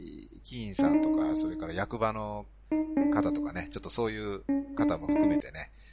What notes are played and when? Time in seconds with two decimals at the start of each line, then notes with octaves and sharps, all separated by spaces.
0.79 C#4
0.86 D4
0.94 D#4
2.72 D#4
2.97 C#4
3.01 D4
4.49 C#4
4.79 D4
5.09 D4
5.16 D#4
5.23 D4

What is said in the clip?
議員さんとか、それから役場の方とかね、ちょっとそういう方も含めてね、